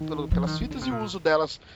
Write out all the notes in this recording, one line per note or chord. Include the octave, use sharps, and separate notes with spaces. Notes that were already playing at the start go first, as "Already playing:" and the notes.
Already playing: D#3
F3
D#3
D#3
D3
C3
A#2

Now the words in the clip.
Pelo, pelas fitas e o uso delas